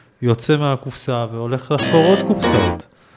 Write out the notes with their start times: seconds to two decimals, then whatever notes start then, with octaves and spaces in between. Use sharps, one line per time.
1.79 A2 C3 F3 G3 C#5 D#5
2.44 F2 A#3 D#4 F#4